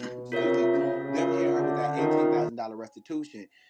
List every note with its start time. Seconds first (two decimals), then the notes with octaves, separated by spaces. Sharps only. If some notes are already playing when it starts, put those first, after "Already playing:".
Already playing: B2
0.32 C3 F4 A#4 C#5 E5
0.73 C#3 C#4
1.14 F4 A#4 C#5 E5
1.56 D3 C#4
1.97 D#3 F4 A#4 C#5 E5